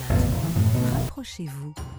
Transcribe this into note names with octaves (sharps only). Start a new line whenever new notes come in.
A1 F2 C3 B3
D#1
E3
F#2 A2 C3
B2 D#3 F#3 A3
F1 B2 D#3